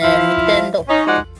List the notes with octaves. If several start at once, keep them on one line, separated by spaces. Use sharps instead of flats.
F3 E4 F5
C#4 D#4
F3 G#3 D#4 F#4 D5 F#5